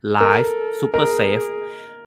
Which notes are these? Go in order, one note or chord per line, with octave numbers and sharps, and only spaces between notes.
A4 A#4
G#4 A#4